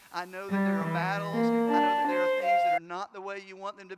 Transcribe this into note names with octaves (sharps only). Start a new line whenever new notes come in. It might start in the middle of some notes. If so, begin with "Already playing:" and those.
G3
E3
A#3
D4
C5
F5